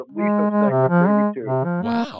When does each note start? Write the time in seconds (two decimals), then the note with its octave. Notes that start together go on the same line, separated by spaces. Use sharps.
0.12 G#3
0.50 G#3
0.70 C3
0.88 F3
1.08 G#3
1.44 C3
1.65 F3
1.83 A#3